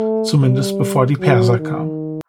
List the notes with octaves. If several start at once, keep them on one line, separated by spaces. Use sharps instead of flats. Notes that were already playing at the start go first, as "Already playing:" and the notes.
Already playing: A3
G3
F#3
D#3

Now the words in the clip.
zumindest bevor die Perser kamen.